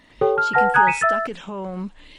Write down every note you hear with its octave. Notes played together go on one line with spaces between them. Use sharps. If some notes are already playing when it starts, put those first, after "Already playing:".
G4 A4 C#5 G5
A5 F6
B4 F#5 A5 F6 A#6
G#5 A#5 D#6 F#6 G#6
B6 C#7 D#7 E7
E5 E6 A6